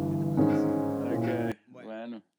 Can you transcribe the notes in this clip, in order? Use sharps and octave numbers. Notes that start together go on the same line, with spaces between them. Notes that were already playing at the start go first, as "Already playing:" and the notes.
Already playing: G1 G2 E3
G#2 D#3 G#3 C#4 G#4
A#2 A#3 C#4 E4